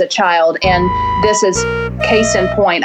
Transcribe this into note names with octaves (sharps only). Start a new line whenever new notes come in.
G#1 D#2 B5
B1 A#4
D#5 E5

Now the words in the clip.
a child. And this is case in point,